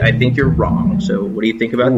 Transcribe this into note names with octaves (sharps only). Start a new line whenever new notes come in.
B2 D#3 F#3 A3
D1 G2 D#3 E3
F3 A3 A#3
F#3 G3 A3